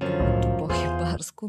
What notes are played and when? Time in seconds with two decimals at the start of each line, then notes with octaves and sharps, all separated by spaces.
0.01 F#2 F3
0.20 C2 A2 D#3
0.69 E2 F4 G#4 C5